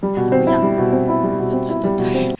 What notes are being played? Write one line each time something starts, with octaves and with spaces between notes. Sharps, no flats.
G3
B2
C4
E4
G3
B2
C4
E4
G3
B2
C4
E4
G3
B2
C4